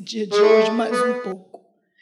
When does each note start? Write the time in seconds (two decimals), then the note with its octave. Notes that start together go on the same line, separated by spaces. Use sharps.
0.33 G#3
0.42 A3
0.92 B3